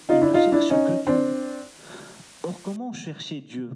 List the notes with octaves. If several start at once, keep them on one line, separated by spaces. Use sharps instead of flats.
D#4 F4
D4 E4
D#4 F4
D4 E4
C#4 D#4
C4 D4